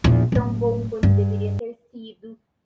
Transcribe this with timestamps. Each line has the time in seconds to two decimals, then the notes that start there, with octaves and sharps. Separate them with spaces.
0.04 A#1 E2
0.32 F#1 A2
1.03 G2